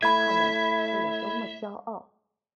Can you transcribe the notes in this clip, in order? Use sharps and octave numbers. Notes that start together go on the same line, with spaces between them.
A2 E5 B5 G#6